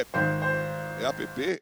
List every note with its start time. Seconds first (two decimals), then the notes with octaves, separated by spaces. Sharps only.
0.14 G#1 G#2 D#3 C5
0.42 C5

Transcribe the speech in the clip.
app? É app?